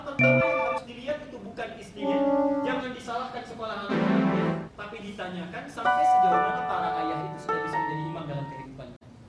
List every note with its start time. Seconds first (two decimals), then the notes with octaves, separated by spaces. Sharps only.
0.19 C3 B3 C5 E5 D7
0.42 A5 D6
1.99 C#4 D4
3.89 E3 F#3 G3 A3 C4
5.85 D5 F#5 B5
6.32 A4 D5
7.49 A4
7.73 A#5